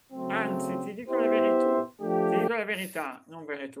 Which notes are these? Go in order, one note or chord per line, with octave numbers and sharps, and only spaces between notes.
C#3 F#3 A3 C4
B3 E4 G4 C5 E5
F3 A3 D4 G4